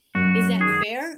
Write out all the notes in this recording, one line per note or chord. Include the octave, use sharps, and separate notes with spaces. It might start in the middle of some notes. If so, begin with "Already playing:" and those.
F#2 F#4
D#3 G#3 G#4